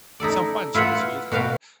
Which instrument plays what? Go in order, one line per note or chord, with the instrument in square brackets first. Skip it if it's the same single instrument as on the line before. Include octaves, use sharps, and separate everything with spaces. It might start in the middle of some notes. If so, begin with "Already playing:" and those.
[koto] D#4 E4 A4 D5
E4 F4 B4 E5 F#5
B2 F#4 B4 F5 G5